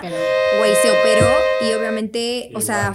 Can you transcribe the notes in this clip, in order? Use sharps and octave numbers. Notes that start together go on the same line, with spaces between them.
C5 D#5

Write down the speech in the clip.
Pero Güey, se operó y obviamente, o sea, Igual.